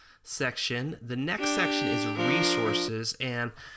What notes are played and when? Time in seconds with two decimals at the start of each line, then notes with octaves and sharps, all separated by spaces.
1.38 D4 G4
2.16 F3 D4 A#4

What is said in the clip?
section. The next section is resources, and